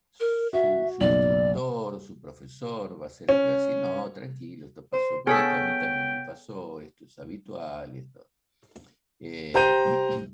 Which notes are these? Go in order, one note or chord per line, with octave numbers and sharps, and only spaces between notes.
A#4
F#4 E5
F#1 B1 D5 F#7
C#4
C5
B3 G#4 A4 C#5 G5 B6
G4 C5 A#5 G6 D#7